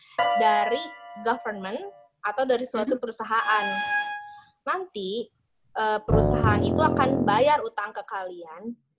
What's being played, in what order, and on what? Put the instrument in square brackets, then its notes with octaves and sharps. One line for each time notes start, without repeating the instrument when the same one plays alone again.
[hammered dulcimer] D5 F5 B5
[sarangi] G#5
[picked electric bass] G#1 E3 [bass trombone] D2
[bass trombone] F1 [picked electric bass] F#2 A#2